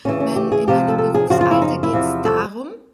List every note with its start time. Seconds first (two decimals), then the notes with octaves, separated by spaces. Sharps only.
0.05 D2 C#3 E3 C#4
0.20 C#4
0.36 G4
0.52 G#4
0.67 E2 C3 F3 G4
0.88 A4
0.98 A4
1.15 G#4
1.30 F#2 C#3 F3 F#4
1.41 F4
1.51 E4
1.62 D#4
1.83 E4
1.93 E2 C3 F3
2.25 A4